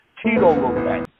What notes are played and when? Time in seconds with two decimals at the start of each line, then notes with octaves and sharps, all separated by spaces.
0.25 A3
0.36 F1 E2 D3 G#3 B3
0.57 B3
0.76 A1 G#2 E3 B3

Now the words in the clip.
Tito wrote that.